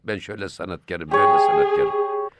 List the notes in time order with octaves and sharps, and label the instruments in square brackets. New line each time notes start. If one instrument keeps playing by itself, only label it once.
[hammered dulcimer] G4 C#5 [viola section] G#4